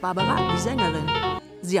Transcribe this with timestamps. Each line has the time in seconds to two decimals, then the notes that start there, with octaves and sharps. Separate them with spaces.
0.19 F1 F2 C#3 A#4
0.37 F#4
0.49 A4
0.79 A#4
1.08 A#4
1.15 A4
1.23 F#4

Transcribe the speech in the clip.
Barbara, die Sängerin. Sie